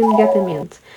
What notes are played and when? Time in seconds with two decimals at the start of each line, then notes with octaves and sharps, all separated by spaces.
0.02 G#5
0.07 B5
0.13 E5
0.18 F#5
0.23 C#5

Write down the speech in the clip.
imediatamente.